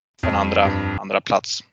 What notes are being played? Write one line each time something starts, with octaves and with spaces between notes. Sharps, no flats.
F2
G2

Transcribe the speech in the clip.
på en andra, andra plats.